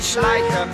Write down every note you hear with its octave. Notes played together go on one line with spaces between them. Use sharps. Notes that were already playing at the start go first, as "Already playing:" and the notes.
A#4